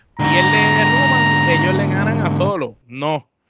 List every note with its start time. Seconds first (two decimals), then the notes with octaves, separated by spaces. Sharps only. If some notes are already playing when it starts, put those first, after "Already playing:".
0.19 G#2 D3 A#5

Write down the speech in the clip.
pierde Roman, ellos le ganan a solo. No,